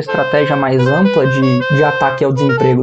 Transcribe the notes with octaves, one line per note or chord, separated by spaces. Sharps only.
A4 C5
B4
C5
B4
C5
C#5
C5
B4
A#4
A4